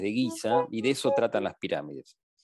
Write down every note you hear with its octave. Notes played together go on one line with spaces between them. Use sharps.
E4
B4 G#5 B5
G#4
C#5 G#5
F#4